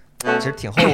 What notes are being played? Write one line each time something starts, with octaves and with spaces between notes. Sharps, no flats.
B2 A3 C#4 F#4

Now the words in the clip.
其实挺后